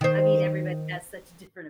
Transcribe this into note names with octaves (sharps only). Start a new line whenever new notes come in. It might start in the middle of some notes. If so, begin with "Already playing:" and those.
D#3 C5